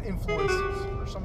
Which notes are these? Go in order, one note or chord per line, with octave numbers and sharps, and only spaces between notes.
G#4
G4
F#4
G4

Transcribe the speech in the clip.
influences or some